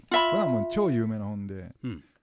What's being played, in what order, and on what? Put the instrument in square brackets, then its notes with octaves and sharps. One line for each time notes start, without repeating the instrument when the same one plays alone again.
[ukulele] F4 E5 B5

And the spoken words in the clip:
これはもう超有名な本で、うん。